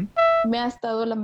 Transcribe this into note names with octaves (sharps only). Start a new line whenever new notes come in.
E5